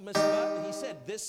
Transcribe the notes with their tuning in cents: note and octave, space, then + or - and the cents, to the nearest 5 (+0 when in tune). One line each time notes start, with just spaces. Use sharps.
G3 +35 D#4 +0 G4 +0